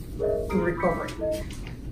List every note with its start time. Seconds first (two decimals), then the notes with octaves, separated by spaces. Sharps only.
0.19 G#4 A#4 C#5 D#5 E5
0.49 G#4 A#5 D#6 F6 C7 D7
0.77 B5 D6 E6 G6 B6 C#7
1.17 E4 A4 D#5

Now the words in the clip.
to recover it.